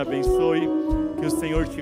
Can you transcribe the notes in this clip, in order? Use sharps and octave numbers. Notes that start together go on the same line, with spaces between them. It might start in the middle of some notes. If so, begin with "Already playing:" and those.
E4
F#4
F#4
D#4
D#4
F#4
E4